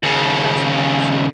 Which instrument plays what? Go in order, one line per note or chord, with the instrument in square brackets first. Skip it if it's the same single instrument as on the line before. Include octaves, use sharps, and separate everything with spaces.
[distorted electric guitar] D#2 C#3